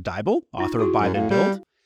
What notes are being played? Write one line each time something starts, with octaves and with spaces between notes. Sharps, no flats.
D#4 F4
E4 F#4 G#4
F#2
A2 F5
G3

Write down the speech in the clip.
Deibel, author of Buy Then Build,